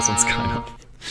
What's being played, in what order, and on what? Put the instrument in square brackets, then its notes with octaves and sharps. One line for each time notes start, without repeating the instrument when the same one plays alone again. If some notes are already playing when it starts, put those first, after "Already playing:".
Already playing: [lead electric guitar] A#2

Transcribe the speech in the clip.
sonst keiner.